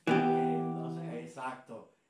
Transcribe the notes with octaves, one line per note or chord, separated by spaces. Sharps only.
E3 B3 G4